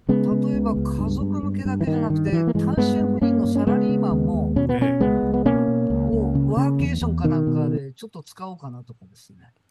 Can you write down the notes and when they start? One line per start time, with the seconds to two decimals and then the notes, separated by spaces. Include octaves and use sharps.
0.09 C#3 G#3 B3
0.32 C#3
0.54 C#2
0.76 C#2
0.99 G2
1.21 G2
1.43 G2
1.65 G2
1.81 E3
1.87 G2 D#3
2.10 G2 D#3
2.27 G3
2.32 G2 E3
2.47 A#3
2.54 G2 E3 G#3
2.77 G2 G#3 B3
3.00 G2
3.22 G2 A#3 C#4
3.44 G2
3.55 C#4
3.67 C#3 G#3 B3
3.89 C#3
4.11 D#2
4.34 D#2
4.56 B2 C#4
4.69 B3
4.79 B2 A#3 C#4
5.00 C#2 G#3 B3
5.23 C#2
5.34 B3
5.46 B2 A#3 C#4
5.68 B2
5.90 C#2
6.13 C#2
6.35 C#3
6.57 C#3
6.80 E2
7.01 E2
7.24 B2 D#3
7.47 B2